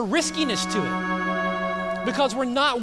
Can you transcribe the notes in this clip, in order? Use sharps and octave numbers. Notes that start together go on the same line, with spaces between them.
F#3 D#4 C#5
E5